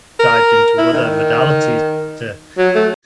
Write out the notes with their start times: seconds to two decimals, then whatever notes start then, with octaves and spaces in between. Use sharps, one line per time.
0.19 A#4
0.78 E4
0.93 D#3
2.58 F#3
2.75 A3